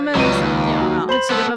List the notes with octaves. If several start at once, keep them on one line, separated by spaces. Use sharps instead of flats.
C#2 F#3 G3 B4 D#7
D#2
F#3
C5 B5 F#7
B3 A4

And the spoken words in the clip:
men, liksom... ja, Men, så det var